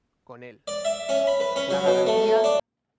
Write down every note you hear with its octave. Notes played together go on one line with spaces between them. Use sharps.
D5
E5
C#4
B5
B4
C#4
F#3
B2
A3
D4